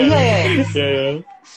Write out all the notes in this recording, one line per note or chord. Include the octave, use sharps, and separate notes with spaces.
G#2 E3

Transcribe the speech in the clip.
Iya, iya. Iya, iya.